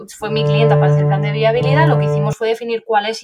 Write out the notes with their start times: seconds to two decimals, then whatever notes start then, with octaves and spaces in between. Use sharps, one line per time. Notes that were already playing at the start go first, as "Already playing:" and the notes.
0.24 D3
1.57 D3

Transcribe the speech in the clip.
fue mi clienta para hacer el plan de viabilidad, lo que hicimos fue definir cuáles